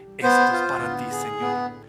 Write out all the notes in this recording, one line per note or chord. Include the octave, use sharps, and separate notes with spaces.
B3 C5
F4
B3
G#4
B3